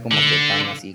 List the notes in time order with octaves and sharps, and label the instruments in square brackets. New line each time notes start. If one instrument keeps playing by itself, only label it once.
[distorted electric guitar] D3